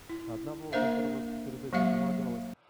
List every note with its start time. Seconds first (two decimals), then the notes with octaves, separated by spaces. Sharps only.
0.09 E4
0.72 A#3 D4 A#4 C5 E5 F5
1.73 F#3 G#3 A#3 G4 E5 F5